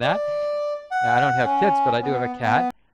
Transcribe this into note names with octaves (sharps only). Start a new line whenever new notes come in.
D5
F#5
C#4
B3
B3